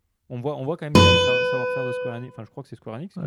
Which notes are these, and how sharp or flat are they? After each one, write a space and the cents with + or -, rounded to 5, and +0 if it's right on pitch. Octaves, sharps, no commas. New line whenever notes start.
B4 +25